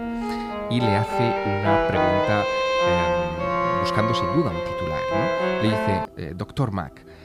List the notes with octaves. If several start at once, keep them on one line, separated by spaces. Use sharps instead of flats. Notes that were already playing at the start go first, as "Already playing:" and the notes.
Already playing: A#3
G#4
G#3
G3 A4
G3 A4
A#4
E3 B4
D#3 B4
C5
F3
F3 C#5
C#5
C5
E3
F#3
A3